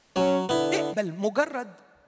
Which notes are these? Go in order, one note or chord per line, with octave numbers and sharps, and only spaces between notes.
F#3 C#4 C#5
D3 B3 E4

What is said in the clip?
اقبل مجرد